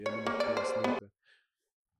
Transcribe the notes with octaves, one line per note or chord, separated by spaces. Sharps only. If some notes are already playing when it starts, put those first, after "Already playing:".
C#5
A#3
D5
C5
B3